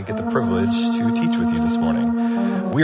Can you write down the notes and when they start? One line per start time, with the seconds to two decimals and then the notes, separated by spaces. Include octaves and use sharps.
0.08 A3
0.19 A#3
2.37 G3
2.55 F#3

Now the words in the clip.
get the privilege to teach with you this morning. We